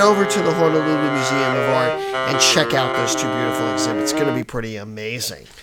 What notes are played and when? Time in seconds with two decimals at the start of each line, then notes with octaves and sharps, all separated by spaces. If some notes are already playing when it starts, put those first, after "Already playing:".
Already playing: C3 G#4
0.73 C#5
1.13 F5
1.53 C#3 D#5
1.73 D#3
1.93 G4
2.13 C3
2.33 C3 F4
2.53 A#2
2.73 C3 F4
2.93 C3
3.13 C3 D#4
3.93 C#3
4.13 D#3